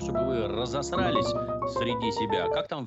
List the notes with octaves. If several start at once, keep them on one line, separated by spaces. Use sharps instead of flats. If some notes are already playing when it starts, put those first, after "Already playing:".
Already playing: C#2 F3
E5 E6
C2 A#2 F#3 B3 C#6
D5 D6
C#5 C#6
D5 D6
D#5 D#6
D#5 D#6
C#5 C#6
C5 C6
B4 B5
A#4 A#5
A#4 A#5
A4 A5
A4 A5
D5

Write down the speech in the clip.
чтобы вы разосрались среди себя. Как там